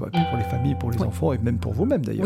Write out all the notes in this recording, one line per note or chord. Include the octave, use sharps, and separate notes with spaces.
F2 B4 G5